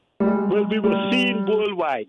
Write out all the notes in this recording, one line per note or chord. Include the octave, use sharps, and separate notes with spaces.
G3
G#3
G3